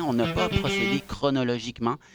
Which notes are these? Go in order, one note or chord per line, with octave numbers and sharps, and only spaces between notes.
E3
A3
G3
G3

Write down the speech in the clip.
On n'a pas procédé chronologiquement,